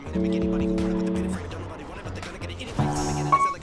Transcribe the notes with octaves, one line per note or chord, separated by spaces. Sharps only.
A2 F#3
D2
C#6